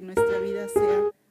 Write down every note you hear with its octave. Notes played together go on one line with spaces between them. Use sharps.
A#4
G#4